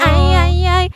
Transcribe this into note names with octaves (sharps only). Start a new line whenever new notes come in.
D#1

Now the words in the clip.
Ay ay ay